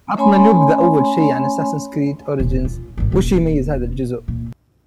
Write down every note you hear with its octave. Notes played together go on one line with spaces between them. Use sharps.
A3 C#4 C#5 G#5 B5 C6
D#1
F4
G#1 G3
D#1
A#2